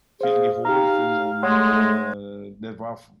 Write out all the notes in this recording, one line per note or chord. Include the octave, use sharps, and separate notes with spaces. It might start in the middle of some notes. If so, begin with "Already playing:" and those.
G#4 C5 F5
D#4 G4 F5 A#5
G#3 A3 C#5 F#5 C6